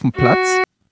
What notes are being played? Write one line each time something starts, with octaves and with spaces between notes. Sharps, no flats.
F#4